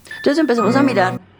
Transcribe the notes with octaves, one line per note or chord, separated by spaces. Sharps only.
A6
B2 F#3 D#6